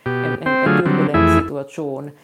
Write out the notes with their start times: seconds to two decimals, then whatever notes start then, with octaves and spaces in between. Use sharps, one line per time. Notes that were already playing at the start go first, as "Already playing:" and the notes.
0.06 B2 G4
0.46 C4 C5 G5
0.66 D3 F#3 A3 F4 G#4
0.86 D3 F#3 G3 C4
1.14 F2 E3 A3 E4 G#4 E5